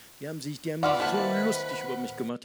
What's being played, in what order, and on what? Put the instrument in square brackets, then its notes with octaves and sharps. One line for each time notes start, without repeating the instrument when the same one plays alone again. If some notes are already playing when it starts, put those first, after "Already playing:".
[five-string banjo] F4 F#4 D5 [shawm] B4 [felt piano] F#5 F6
[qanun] D#3 A#3 C4 [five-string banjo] E4 A5